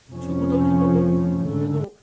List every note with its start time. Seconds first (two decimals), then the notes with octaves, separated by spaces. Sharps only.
0.10 F1 F2 F3 C#4
1.42 G#2 D3